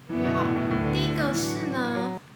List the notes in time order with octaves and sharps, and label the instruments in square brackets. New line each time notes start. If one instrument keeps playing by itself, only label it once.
[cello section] F#2 D3 B3 E4 [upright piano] E3
[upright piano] B2
A2
A2
[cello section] D2 D3 B3 [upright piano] A2
[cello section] A2 F#3 D4 F#4 [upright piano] E3
[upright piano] F#3